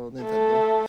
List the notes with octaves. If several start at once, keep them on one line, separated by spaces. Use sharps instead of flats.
A3